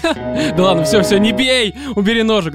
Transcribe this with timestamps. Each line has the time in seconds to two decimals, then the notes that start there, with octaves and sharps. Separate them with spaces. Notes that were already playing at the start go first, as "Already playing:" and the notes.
0.15 B2 G#3 D#4 B4 D#5
0.36 D#3
0.56 C#3
0.77 C#3
0.91 G#2
0.97 B2